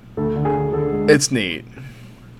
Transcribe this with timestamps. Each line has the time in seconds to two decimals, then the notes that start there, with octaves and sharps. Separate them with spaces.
0.17 D2 A4
0.36 D3
0.45 G#4
0.54 D3
0.73 D3 A4
0.92 G#3